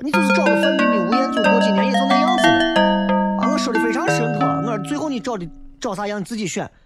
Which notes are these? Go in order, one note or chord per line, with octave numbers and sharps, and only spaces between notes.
G3 C5
C5
E4 D5
D#5
A#3 D5
C#4
D#5
G3 D5
D#5
G3
F5
B3 F#5
F#5
E5
E4 F5
E5
G3 D#5
G3
B3
E4
D#3 D5
C#4